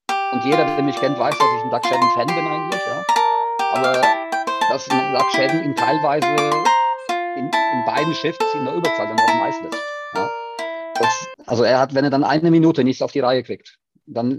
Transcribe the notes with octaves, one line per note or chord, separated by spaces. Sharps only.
G4
F4
D5
D6
A4 C6
F4 C6
A#5
C6
G4 C6
D5
A#5
A#4 A5
G4
E5
F5
G5
E4 A5
G5
C5
A5
G4 A5
C6
E4
G5
C5 A5
F4
D6
C6
C5 A#5
F4
E4 A5
C5
A4
E4
A5
E4 A#5
D5
A#4
E4
G5
C5 A5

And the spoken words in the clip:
und jeder, der mich kennt, weiß, dass ich ein Doug Shedden-Fan bin eigentlich, ja. Aber dass ein Doug Shedden ihn teilweise in, in beiden Shifts in der Überzahl dann auf dem Eis lässt. Ja. Das, also er hat, wenn er dann eine Minute nichts auf die Reihe kriegt, dann